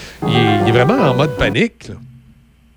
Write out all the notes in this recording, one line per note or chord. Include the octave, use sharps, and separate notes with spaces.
E1 D#2 D#3 G#3 G#4
G4
F#4
F4
E2 B2 F#3 G4
G4
C2 A#2 F#3 A#3 B4
C#3 F#3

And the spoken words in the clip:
il est, vraiment en mode panique.